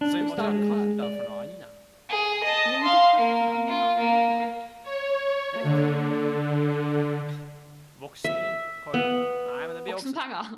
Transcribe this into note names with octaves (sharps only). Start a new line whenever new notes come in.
D4
G#3
D5
G#4
D#5 A5
F5 C6
A#3
F4
A#3
C#5
D3
E5
B3